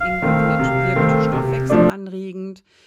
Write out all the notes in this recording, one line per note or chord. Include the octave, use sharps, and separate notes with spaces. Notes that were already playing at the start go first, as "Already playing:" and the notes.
Already playing: F5
D#3 A3 C4
C3
D#3 A3 C4
C3
F3 A3 D4